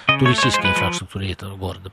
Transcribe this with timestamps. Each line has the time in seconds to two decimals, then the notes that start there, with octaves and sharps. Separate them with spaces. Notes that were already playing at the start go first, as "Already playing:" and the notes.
0.09 C#3 D#5
0.25 A3 C#5
0.38 C#5
0.42 G#3 C5
0.54 C5
0.59 F3
0.65 B4
0.76 F3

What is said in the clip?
туристической инфраструктуре этого города.